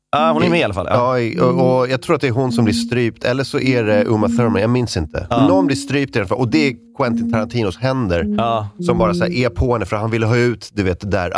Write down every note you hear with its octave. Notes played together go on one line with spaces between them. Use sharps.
A#3
F3
A#3
C#4
A#3
A#3
C#4
A#3
A#3
G#3
F3